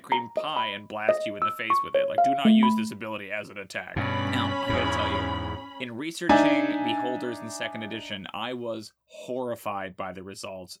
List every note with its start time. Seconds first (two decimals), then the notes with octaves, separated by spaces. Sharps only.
0.12 A#5
0.37 D#5
0.56 B5
1.09 D#5
1.42 E6
1.70 C#6
1.95 C#5
2.18 F5
2.45 A3
2.63 B5
3.96 G2 B2 C#4 B5
4.69 E2 G#2
6.29 D4 D#4 E5 G#5